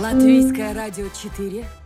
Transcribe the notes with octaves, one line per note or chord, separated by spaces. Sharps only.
C4